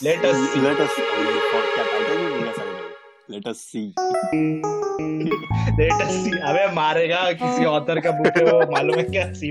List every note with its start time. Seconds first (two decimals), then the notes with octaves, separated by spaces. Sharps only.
0.13 G#4 A#4 C#5
3.97 F#4
4.14 E5
4.33 D#3
4.64 G#4
4.82 G4
4.99 D#3
5.31 C#6
5.51 A1
5.90 G#4
6.09 F#3
6.32 G#6
6.47 G4
7.40 B3
8.05 F5
8.37 F4
8.50 D#5
8.68 B4
8.82 F#4
9.08 F#2